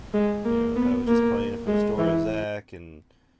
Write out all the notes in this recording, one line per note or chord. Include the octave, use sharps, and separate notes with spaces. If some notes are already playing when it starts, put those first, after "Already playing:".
G#3
A#3
B3
A#3
G#3
E3